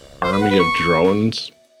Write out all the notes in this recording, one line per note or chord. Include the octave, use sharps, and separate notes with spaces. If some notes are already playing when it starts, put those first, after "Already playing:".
C5
B4
F#5
B4
C#6